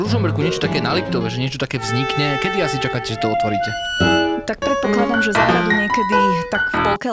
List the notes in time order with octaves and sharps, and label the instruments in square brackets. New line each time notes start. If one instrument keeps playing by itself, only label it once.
[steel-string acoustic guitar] G#2 E3 A3 B3 E5
F#4 A#4 C5 D5 D#5
E3 G3 G#3 D4 E4
G2 A#2 G#3 B3 C#4 D#4
F3 C4
G#4
[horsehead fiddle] G4 [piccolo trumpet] A4
[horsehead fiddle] F5
[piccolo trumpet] F#6
[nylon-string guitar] E4 G#4 E5 [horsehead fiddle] D5
[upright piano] C#5
G#3
C#4
F#6
B1
F3
A#6
B5
B4
F#6
E1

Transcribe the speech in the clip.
Ružomberku niečo také na Liptove, že niečo také vznikne. Kedy asi čakáte, že to otvoríte? Tak predpokladám, že záhradu niekedy tak v polke